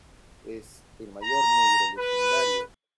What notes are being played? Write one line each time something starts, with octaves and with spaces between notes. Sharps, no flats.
A#5
B4